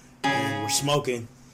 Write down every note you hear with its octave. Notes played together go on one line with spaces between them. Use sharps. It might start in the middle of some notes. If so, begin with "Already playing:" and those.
C#3 G#4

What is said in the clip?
and we're smoking.